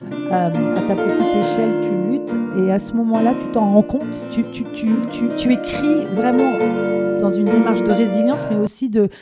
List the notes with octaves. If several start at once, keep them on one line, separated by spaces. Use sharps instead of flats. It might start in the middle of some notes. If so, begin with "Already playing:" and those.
Already playing: D2 C3 F3
D4
D4
A#2 F3 A#3 D4 F4
D#4 G4
F4 A4
D#4
D4 F4
F2 D#3 A3
G2 D#3 A#3
D#2 D3 F3 A#3 C4 D#4
D4
A#2 F3 A3 D4
C4
C4
D4
G2 D#3 A#3 C4 D#4
D4 F4
C4 D#4
D4 F4
G2 D3 A3 D4 F4
G4
F4 A4
A#4
F4 A4
G2 D3 G3 A#3 F4 A4
A2 G3 A#3 F4 A4
D5 F5
D2 C3 D#3